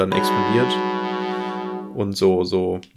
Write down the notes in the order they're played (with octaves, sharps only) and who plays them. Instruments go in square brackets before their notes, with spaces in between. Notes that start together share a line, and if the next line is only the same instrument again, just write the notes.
[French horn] B2 [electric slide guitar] F#3 [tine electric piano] G3 D#4 G#4 [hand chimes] B5